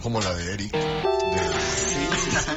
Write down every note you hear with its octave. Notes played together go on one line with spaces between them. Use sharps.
E2 D#3 G3 A#4
F#4 G4 E5 A5
A#2 G3
F3